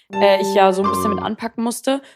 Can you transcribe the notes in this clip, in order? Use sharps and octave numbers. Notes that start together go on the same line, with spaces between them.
G3 A5
F#2 C6 D6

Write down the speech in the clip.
äh, ich ja so ein bisschen mit anpacken musste.